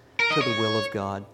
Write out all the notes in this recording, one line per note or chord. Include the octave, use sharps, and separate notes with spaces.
A#4
D#5
C#5